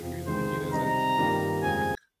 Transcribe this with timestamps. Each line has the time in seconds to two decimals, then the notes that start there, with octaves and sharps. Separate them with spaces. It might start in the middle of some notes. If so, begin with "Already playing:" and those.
Already playing: F2 C3 F3
0.27 C#2 C3 D#3 G#3 C5
0.73 C3 G3 C4 D#4 A#5
1.17 G2 D#3 G3 A#3 F4
1.63 F2 C#3 G#3 G#5